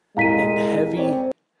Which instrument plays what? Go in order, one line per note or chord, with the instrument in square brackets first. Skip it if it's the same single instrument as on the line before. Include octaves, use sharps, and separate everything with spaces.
[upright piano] D#1 C2 A#5 [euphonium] G#3 [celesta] F5 B6 D#7
[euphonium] C4 [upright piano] C#5 D5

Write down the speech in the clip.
and heavy